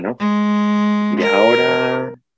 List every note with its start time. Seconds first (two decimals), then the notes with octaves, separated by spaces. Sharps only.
0.19 G#3
1.20 A#4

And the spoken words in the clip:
¿no? Y ahora,